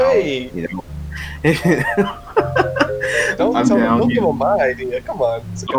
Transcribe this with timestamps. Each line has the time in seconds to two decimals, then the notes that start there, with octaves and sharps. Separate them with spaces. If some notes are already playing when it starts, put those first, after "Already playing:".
Already playing: G2
0.11 C5 D#5
0.87 D2 D3 F3
1.62 D5 F5
1.88 D5 F5
2.38 F2 C3 D#3 D5 F5
2.63 C5 D#5
2.88 G#4 C5
3.03 C5
3.14 A#4 D5
3.39 C4 D#4
3.56 C4
3.64 A#3 D4
3.89 G2 D#3 A#3
5.40 G#2 F3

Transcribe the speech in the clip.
Hey. You know. Don't I'm tell them, down. don't You- give them my idea. Come on. Okay.